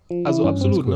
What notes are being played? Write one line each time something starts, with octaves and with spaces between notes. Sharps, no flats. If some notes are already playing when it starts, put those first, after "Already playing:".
F3
E3 E4
G2 C#4
C4